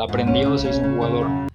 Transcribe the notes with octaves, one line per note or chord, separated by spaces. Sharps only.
G#2
C#4
C#3
C#4
C#3
C#3
F#2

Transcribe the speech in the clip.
aprendió, se hizo un jugador